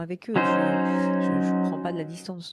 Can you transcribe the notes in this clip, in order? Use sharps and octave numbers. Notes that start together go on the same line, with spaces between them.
F#3 C#4 D#4 C5